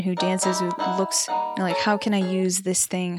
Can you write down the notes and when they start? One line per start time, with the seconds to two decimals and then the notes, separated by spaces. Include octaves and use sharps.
0.17 A#4 D5 D#5 G5
0.42 E3 G3 D#4 E4 G4
0.79 D#4 E4 F#4 F#5
1.28 G3 A#3 D#4 F#5
1.70 C#4 A4 C#5 A5 A#5
2.21 G#4 C#5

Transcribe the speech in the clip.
who dances, who looks you know, like, how can I use this thing?